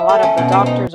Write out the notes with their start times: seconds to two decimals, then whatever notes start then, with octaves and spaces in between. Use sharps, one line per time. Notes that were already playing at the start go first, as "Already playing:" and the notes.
Already playing: E4
0.09 A4
0.23 C#4
0.37 B2
0.52 C4
0.66 D#4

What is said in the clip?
a lot of the doctors